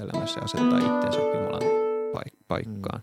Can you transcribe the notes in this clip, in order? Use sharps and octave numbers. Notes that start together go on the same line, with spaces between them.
E4
B3
D4
A4
A4